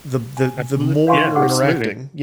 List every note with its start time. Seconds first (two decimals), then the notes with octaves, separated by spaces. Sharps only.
0.37 G#5
1.07 C#5 F5 G#5 C6 C#6
1.35 D#4 G4 F#5 D6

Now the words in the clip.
The the the more yeah, you're interacting, absolutely.